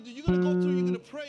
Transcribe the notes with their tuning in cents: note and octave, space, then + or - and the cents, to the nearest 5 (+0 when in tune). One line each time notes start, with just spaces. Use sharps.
F#3 -45